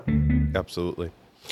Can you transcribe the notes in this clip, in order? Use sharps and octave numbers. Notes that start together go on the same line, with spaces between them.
D2 A3
B3